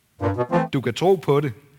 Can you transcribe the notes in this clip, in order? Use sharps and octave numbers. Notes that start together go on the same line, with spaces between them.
G2 A#2
B2
E3 F3 A3 C4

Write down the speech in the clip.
Du kan tro på det.